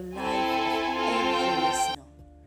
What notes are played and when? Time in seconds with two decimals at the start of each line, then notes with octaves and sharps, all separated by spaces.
0.16 C4 E4 A4 G#5
0.92 C4 F4 A4
1.30 G5